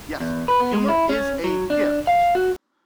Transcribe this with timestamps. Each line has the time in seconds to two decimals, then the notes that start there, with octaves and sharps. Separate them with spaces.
0.20 E2
0.48 B4
0.60 B3
0.73 G#3
0.89 E4
1.09 C#4
1.44 F#3
1.70 D4
2.07 F5
2.35 F#4